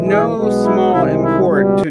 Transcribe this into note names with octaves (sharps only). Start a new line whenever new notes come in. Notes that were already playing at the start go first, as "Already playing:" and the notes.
Already playing: B1 A2 E3 G#3
G#4
B1 B2 G#3 B3
E4
C2 C3 D#3 G#3 E4
E4
C#2 B2 G3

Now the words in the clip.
no small import to